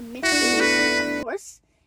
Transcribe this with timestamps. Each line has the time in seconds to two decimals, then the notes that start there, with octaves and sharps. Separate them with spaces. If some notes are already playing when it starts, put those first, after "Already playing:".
0.22 E4 F#4
0.32 D4
0.42 B3
0.51 A3
0.60 B4
0.79 D4